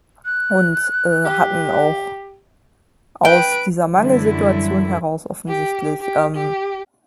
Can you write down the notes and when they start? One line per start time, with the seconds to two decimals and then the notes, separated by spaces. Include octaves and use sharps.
0.25 F#6
1.25 G4
3.25 B4 G5 D7
3.96 F#2 D3 E3 G3 E4
5.48 G4
6.00 G4
6.35 G4